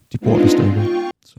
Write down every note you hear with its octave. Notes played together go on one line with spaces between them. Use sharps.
G#3 B3 C4 D4 D#4 F4
F4 G5 C#6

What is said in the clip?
de bor der stadigvæk